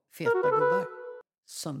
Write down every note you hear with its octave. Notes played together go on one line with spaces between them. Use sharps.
A#4
F#4
B4
A4
B4